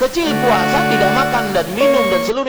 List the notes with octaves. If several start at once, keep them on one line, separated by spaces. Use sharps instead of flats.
D3 A3 F#4 D5
A#3 C#5 C#6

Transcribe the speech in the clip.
kecil puasa tidak makan dan minum dan seluruh